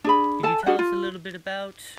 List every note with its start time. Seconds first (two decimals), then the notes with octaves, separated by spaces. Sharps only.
0.04 D4 G#4 B5
0.43 A4 G#5 A5
0.66 D4 F#4 G#4 F#5
0.79 F4